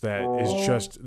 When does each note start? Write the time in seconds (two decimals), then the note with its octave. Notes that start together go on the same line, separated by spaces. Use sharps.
0.17 B2
0.47 G3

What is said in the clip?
that is just